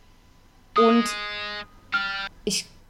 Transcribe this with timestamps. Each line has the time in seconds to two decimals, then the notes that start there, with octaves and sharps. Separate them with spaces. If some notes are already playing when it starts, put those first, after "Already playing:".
0.76 G#3 D#6
1.93 G3 F6